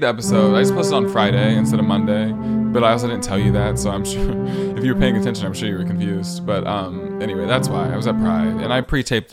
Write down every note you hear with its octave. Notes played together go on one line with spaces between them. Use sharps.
F2 C3 G3
D2 C3 A3
E2 C3 A3
B3
C2 B2 G3
G3
F2 C3
G3
F2 C3 F3
E2 C3
G3
D2 C3
A3
E2 C3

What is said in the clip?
the episode. I just posted on Friday instead of Monday, but I also didn't tell you that. So I'm sure if you were paying attention, I'm sure you were confused. But um, anyway, that's why I was at Pride, and I pre-taped